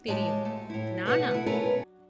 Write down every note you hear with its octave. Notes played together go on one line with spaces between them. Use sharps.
A2 G#3 G4 A5
A3
A2 E4
B2 F#4 B4 D#5 F#5
A3 E4
B2 A3 C#4 A#4 B4